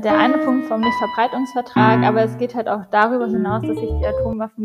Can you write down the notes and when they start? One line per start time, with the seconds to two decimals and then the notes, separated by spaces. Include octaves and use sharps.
0.10 D#4
0.83 B5
1.76 B2
3.21 F#4
3.34 F#3
3.49 A#2
3.63 D#4
3.77 A4
3.90 D2
4.03 C5
4.20 A#2